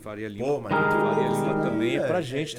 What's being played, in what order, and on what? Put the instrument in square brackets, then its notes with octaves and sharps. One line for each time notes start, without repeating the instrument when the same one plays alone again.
[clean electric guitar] D#3 G3 G#3 G#4 A#4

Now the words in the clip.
Faria Lima, Pô, mas muito a Faria Lima essa também ideia, é pra gente eu